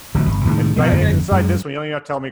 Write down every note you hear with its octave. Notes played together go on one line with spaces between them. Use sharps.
D1 A1 D3 F#3
G1
C2 A2 D#3 G#3
G2 B2 F3 G3
G1 F2 D3 A3
F#2 G#3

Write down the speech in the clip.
And yeah, like, I mean, inside this one, you don't even have to tell me